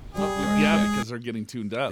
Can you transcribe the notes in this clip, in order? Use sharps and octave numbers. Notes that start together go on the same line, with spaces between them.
G3 G#4
G#3